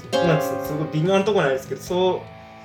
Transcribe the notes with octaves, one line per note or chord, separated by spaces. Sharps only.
C#4 G4 C5 F5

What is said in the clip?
まあすすごい微妙なところなんですけどそ